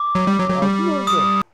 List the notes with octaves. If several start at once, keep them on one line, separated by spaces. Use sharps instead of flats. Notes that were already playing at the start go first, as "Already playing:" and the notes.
Already playing: D6
F#3
G3
F#3
F#3
G3
D#6